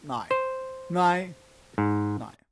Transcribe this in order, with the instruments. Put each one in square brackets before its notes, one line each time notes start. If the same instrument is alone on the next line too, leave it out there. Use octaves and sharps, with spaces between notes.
[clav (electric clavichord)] C5
G#2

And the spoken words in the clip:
Nej. Nej. Nej.